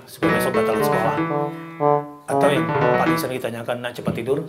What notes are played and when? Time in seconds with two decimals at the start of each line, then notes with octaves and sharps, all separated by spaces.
0.23 E3
0.29 B2 F#3
0.54 A3
0.74 A3
0.79 D3 G#3
0.92 F#3
1.05 D3
1.17 E3
1.30 D3
1.80 D3
2.31 C#3
2.43 F#3
2.56 E3
2.69 D3
2.75 C#3
2.81 B2 D3
2.94 F#3
3.06 E3